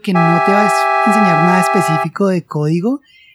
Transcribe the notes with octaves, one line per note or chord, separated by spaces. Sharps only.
G4 E5 G#5